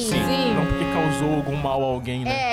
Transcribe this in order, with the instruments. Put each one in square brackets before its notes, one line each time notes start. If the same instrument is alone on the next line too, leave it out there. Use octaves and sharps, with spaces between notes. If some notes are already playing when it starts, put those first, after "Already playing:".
[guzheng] F3 [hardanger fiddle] C#4 G#4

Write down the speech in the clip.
Sim. Sim. Não porque causou algum mal a alguém, né?